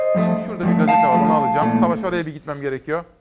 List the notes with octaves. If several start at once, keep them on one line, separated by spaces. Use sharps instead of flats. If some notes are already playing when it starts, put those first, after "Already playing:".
Already playing: C5 D#5
G2 F3 A3
G2 F3 A3
F5 A5
G2 F3 A3
A#2 A3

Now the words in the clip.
Şimdi şurada bir gazete var onu alacağım. Savaş oraya bir gitmem gerekiyor.